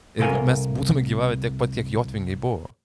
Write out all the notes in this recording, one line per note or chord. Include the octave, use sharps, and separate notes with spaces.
C2 C3 A4 A#4 F5 G#5